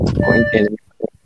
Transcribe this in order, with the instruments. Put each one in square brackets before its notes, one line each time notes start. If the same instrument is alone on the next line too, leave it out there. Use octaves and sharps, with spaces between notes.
[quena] D5